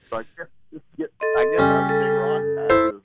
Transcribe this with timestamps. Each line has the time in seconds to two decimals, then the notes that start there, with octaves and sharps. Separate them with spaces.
1.20 A4 D#5 C6
1.58 C#3 G3 C#4
1.89 A4
2.70 E4 C5 A5